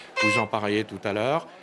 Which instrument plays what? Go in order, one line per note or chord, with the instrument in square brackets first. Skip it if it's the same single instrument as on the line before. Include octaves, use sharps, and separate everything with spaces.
[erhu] C5